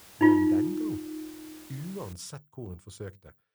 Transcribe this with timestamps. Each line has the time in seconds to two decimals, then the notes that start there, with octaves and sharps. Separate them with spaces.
0.21 D#4 F4